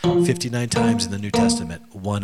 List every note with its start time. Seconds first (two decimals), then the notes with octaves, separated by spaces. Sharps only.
0.04 F3
0.76 A#3
1.34 A#3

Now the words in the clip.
59 times in the New Testament, one